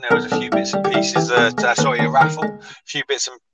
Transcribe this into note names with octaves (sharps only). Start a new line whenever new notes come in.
B1 A#4
B1
G3 E4
G3
G4
G3 E4
E3 G4
B2 G#4
G#3
D#2 B4
D#2
D#3 A#4
G#3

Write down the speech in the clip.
There was a few bits and pieces, uh, sorry, a raffle, a few bits and